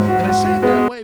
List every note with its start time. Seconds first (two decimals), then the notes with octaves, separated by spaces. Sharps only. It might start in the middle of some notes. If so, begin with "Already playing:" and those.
Already playing: G#2 F#3
0.08 F#4
0.27 F#4
0.45 F#4
0.62 G#3 B3